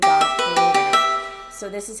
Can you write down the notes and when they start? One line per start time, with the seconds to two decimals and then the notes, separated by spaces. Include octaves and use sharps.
0.02 G4
0.21 E5
0.39 B4
0.56 G4
0.74 G4
0.93 E5